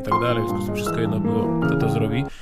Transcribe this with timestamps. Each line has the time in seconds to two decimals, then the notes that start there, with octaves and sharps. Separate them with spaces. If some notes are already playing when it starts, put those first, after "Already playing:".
Already playing: C4
0.11 F3 C6
0.29 A#2
0.49 G2
0.68 G#3
0.86 E3 E6
1.05 G2
1.24 A#3
1.44 E3
1.62 C#3 F6
1.81 C#2
2.00 C#3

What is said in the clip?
i tak dalej. W związku z tym wszystko jedno było, kto to zrobi.